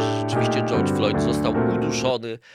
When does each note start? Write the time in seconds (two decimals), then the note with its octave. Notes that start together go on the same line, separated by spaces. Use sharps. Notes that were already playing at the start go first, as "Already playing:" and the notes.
Already playing: A2 A3 D4 G4
0.32 A#2 A3 D#4 G4
0.73 G2 D3 G3 C4 F#4
1.13 D2 D3 F#3 A3 D4
1.54 A#2 A3 C4 F#4 A#4